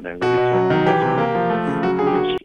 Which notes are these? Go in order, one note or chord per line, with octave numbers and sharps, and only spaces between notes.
B2 F#4
B2
F#3
D#3
E3 G4
C3
A#3
F3
A3
C#3
F#3 F#4
D3 G#4
G4
A#3 F#4